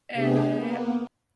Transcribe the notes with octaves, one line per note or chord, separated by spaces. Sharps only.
C3 B3 D4 G4 G#4
A#3 B3